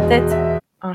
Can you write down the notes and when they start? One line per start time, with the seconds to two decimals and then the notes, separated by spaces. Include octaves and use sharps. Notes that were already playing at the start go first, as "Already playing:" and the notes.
Already playing: E2 B2 G#3 D#5
0.32 E5